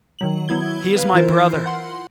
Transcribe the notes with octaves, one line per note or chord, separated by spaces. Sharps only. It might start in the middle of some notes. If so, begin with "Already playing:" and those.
D#3 F#3 F#7
F#3 B3 E4 G#6 G7
B4 F5
E3 E4 F4 A#4 C5
F#5 C6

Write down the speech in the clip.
He is my brother,